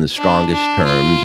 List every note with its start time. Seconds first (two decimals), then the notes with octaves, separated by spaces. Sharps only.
0.18 D4
0.52 D4
0.85 F4